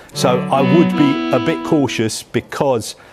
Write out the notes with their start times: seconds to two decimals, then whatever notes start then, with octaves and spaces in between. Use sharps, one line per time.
0.14 D3 F#3
0.54 F#3 B3
0.95 B3 E4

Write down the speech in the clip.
So I would be a bit cautious because